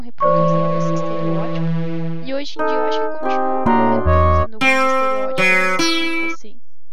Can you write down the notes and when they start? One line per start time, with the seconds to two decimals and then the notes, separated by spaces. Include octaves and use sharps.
0.20 E3 C5 D5 C#6
2.59 D#4 A4
3.23 C4 G4 G#5
3.66 A2 F#3 A#3 D4 A#5 C6
4.06 E2 C#5 D#5
4.61 C4
5.38 F#3
5.79 E4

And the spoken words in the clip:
reproduzindo esse estereótipo. E hoje em dia eu acho que continuam reproduzindo alguns estereótipos desse tipo, assim.